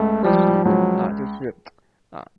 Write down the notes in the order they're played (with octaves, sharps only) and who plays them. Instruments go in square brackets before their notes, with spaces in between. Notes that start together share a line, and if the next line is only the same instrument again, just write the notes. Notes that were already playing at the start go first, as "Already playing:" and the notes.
Already playing: [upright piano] C#2 [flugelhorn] A3
[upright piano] F3 [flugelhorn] G3
[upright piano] C#2 [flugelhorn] F#3